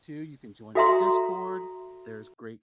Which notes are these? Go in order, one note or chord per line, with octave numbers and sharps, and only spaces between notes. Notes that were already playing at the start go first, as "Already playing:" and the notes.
F#4 A4 E5 A#5 C6